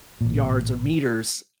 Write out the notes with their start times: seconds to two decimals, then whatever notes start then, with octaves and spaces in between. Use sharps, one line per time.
0.21 A1 A#2